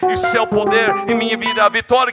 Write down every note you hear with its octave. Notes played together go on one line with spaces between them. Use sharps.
F#4
F5
G#3
G4
G4
A#3
B5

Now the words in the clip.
e seu poder em minha vida, a vitória